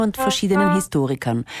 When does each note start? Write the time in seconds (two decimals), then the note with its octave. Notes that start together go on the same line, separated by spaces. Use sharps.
0.18 C4
0.55 D4